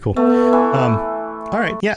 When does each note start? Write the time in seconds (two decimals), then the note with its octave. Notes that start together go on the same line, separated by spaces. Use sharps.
0.16 A3 B3
0.53 E3